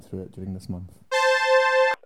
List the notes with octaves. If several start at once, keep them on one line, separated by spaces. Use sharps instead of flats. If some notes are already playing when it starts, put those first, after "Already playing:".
C5 A5